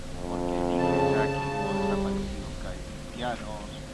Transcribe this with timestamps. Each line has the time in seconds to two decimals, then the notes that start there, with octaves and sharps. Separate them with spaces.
0.13 F2
0.78 C#3 A5
1.58 G3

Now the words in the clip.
Porque dije ya que hubo desaparecidos ca- cristianos,